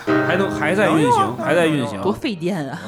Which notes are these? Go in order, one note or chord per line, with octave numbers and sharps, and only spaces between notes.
G#2 C3 D#4 C#5